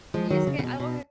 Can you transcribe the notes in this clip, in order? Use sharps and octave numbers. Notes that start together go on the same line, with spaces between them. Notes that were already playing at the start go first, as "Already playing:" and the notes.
F3 G#3
D#3 F#3
C#3
C#3
B2
B2